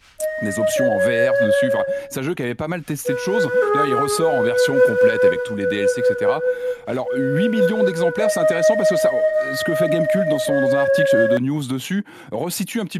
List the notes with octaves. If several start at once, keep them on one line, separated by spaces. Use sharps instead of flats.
D#5
C#5
B4
G#4
B4
B4
B4
D#5
D#5
C#5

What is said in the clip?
des options en VR dessus. Enfin, c'est un jeu qui avait pas mal testé de choses. D'ailleurs, il ressort en version complète avec tous les DLC, etc. Alors, 8 millions d'exemplaires, c'est intéressant parce que ça, ce que fait Gamecult dans son dans un article de news dessus resitue un petit